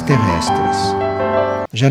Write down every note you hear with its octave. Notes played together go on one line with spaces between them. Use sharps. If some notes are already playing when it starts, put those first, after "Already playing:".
Already playing: E2 B2
A3 C6
B5
G2 G5
G5
G2
E5
A3 C5
E5
D5